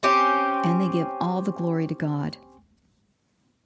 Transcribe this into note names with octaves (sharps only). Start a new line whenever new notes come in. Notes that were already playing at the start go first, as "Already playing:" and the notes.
C4 C#4 G4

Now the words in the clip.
And they give all the glory to God.